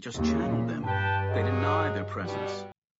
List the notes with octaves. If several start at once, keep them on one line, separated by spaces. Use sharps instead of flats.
D#2 C#3
A#2
G2 B4 G5 A5
F#3 G#4 D#5
B2 G3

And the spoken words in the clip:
just channeled them, they deny their presence.